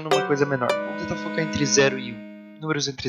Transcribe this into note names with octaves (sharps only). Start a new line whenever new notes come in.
F#3 G4 B4 C5 F#5
G#3 D#4 D5